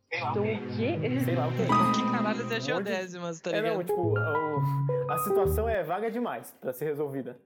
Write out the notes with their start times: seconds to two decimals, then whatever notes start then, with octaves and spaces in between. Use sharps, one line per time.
0.12 G#2 B2
0.97 B2 D#3 C4
1.69 G#3 A3 D#4 B5 D#6
3.89 G#4
4.03 A2
4.16 F6
4.35 B5
4.57 C#3
4.89 B4
5.09 D#6
5.30 G4
5.45 D#2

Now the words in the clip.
Então o quê? Sei lá o que é isso. O que caralho é Um de- geodésimas, tá É, ligado? não, tipo, o- a situação é vaga demais pra ser resolvida.